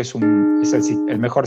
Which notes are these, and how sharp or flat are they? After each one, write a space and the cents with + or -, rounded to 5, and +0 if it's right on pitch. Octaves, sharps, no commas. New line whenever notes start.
D#4 -40 G#4 +0